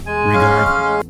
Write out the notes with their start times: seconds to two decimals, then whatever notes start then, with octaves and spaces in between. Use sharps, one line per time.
0.06 G#3 G#5
0.34 C#4 F5
0.61 G#3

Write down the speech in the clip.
regard